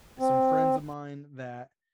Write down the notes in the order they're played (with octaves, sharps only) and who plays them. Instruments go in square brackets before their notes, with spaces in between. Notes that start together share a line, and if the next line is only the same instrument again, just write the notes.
[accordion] C4